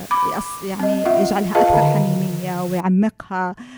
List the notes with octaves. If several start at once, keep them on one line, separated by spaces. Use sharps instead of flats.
B5 D6
C4 D#5
F4 E5 F#5
F4 G#4 B4 D#5 F5 A5
D3 D#3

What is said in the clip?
يعني يجعلها أكثر حميمية ويعمقها